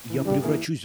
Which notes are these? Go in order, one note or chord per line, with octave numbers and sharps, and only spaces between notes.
C#3 E3
G2 G3
E3 A#3 E4 G#4